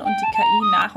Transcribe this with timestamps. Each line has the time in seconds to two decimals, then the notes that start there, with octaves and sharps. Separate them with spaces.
0.05 G5
0.23 A5
0.34 A5
0.42 A#5
0.61 D#6